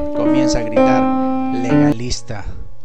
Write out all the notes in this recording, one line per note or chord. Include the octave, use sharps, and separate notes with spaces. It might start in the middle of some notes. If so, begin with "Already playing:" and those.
Already playing: D4
D4
D#4
D4
C4
D3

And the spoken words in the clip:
comienza a gritar legalista.